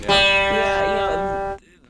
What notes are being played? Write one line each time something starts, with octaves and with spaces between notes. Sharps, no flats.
G3